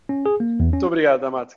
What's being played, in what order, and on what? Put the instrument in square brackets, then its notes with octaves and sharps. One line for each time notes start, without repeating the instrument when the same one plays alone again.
[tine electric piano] C#4
G#4
A#3
E2
C#4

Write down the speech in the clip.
Muito obrigado, Amato.